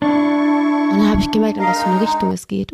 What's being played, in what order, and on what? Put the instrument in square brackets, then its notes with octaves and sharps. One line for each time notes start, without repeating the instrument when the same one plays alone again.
[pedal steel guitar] D4 [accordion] E4 C#6
[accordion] A#4 D#5 F5 [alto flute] A#5
[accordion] G#3 D#4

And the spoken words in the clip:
Und dann habe ich gemerkt, in was für eine Richtung es geht.